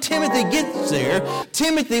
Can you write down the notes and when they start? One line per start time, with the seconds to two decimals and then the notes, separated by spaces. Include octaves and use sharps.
0.10 G3 D#4 G5 B5 C#6 A#6
0.31 A3 B3 A5 G#6 A#6
0.60 E3 C5
0.74 F#3 G#3 B3 D4 D#4
1.00 C#3 C#4 D#4 A#4
1.24 D#4 F4 F#4 G5 C6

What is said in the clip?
Timothy gets there, Timothy